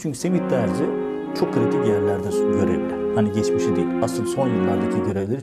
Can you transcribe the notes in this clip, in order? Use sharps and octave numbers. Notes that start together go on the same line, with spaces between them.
D#3 F#3 C4
G#4
D#3 F#3 C#4
F3 G#3 C4 G#4
G#4
F3 C4
F4
D#3 F#3 A#3 C#4 F#4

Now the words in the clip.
Çünkü Semih Terzi çok kritik yerlerde görevli. Hani geçmişi değil. Asıl son yıllardaki görevleri